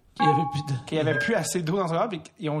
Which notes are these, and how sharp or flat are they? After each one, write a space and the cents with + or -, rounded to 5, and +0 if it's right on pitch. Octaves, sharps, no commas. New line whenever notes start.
D4 +0 G#5 +0 C#6 +0
A4 +0 D5 -35